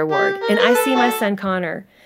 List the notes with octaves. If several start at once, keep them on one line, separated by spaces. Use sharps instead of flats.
G4
A#4
B4
A4
F#4 A4